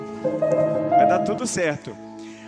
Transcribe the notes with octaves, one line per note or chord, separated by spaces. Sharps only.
D#3 C5
D#5
D#3 C5
D#5
D#3 C5
F5
G#2 D#5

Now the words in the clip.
Vai dar tudo certo.